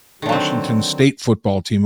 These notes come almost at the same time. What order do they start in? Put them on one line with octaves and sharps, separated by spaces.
D#3 D3 F#3 C4